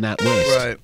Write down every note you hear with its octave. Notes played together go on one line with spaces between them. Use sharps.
A#4
C5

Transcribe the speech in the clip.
that list, Right.